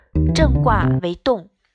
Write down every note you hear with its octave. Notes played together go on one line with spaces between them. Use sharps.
D#2
E3
C2
D3
F#1
C3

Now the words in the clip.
正卦为动，